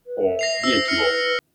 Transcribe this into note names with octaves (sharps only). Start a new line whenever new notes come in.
B4
E5
A#6 C7 F7
C5 E6
E4 F6 C#7
B4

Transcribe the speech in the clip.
こう、利益を